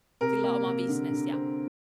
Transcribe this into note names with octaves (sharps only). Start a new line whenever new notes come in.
C3 A#4
A#3
C3
D3
D3
C4